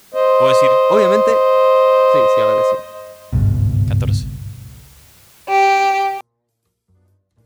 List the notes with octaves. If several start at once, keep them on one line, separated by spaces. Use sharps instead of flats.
C5 D#5
G#1 C#2 G2 B2
G4